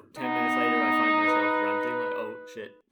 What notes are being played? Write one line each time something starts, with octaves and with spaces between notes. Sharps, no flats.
B3 D#4
B4